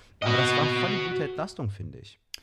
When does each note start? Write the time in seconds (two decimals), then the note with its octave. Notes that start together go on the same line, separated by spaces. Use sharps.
0.22 F#4 D#5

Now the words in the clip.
Aber das war voll die gute Entlastung, finde ich.